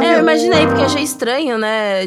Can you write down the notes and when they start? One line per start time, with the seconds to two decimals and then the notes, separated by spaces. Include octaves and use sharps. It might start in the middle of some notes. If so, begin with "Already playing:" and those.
Already playing: A#3
0.53 G2 E3 G3 C4 D#4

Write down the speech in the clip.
É, eu imaginei, porque achei estranho, né?